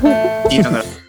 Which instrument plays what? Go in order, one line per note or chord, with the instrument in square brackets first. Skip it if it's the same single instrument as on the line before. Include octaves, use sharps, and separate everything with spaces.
[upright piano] A3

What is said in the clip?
言いながら